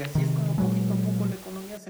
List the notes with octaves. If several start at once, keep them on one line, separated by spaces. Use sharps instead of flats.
C3 D#3
A#2 F#3 G#3